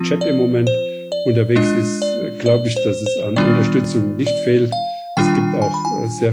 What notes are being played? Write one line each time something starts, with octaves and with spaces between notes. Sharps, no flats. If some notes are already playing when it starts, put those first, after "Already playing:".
Already playing: F3 C4 F4
D5
C5
D5
G#3 D4 F4 D#5
D5
D5
C5
C5
D#3 G3 B3 D4 F4 D5
D5
F5
D#3 G3 D4 F4 G5
G#5
B5
G#5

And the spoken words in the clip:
Chat im Moment unterwegs ist, äh, glaube ich, dass es an Unterstützung nicht fehlt. Es gibt auch äh, sehr